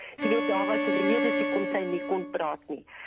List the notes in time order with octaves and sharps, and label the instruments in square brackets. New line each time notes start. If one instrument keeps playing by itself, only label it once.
[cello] D4 C#5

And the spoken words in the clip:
Jy weet daar was redes hoekom sy nie kon praat nie.